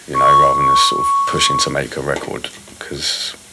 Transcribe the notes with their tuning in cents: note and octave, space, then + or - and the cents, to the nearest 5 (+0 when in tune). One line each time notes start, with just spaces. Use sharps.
C#6 +0